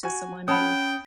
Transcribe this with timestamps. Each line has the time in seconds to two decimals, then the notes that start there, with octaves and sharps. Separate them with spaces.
0.03 F#4 G#5
0.48 C#4 C#5 F#5 G5 A5 B5 D#6